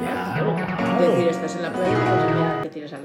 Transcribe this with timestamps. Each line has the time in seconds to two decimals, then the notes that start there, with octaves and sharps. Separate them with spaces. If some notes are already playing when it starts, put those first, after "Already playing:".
Already playing: B3
0.35 D#3
0.47 E3
0.57 F#3
0.68 F#3
0.78 F#3 A#3 C#4
1.64 G#3
1.74 F#3 B3
1.85 C#3 D#4 F#4
1.90 A#2
1.95 B2 E4 G#4
2.06 A#2 F#4 A#4
2.18 D#3
2.28 D#3
2.38 E3